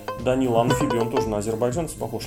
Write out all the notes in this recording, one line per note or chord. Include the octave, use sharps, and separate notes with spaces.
C5
B4
C5
B4
A4
A4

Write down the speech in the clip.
Данила Амфиби, он тоже на азербайджанца похож.